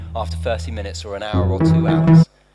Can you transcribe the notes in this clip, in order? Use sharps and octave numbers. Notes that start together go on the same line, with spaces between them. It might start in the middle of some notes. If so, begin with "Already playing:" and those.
Already playing: E2
F#2
E3
E3
E3